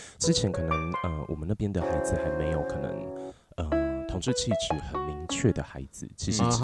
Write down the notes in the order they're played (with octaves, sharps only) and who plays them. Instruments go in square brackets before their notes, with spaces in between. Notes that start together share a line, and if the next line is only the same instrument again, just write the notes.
[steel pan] B4
C#5
D6
C6
[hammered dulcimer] C#3 E3 F#3 [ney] C5
[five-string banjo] E4
B4
E5
G#5
F#4
C#4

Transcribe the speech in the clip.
之前可能呃，我们那边的孩子还没有可能呃，同志气质很明确的孩子，其实